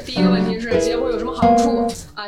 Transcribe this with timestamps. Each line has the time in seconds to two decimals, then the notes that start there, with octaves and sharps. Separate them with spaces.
0.16 C#3 F#3 G3 D4
0.71 E4 G#4 A#4 B4
1.42 G#3 A#3 B3 A#4 F5